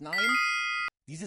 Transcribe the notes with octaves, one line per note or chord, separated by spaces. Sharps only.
B6
F6
C7
D#6
D#7